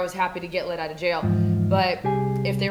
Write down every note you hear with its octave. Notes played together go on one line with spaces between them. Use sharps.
E2 G#2 F3
C2 G4 G#4 G#5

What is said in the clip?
was happy to get let out of jail, but if they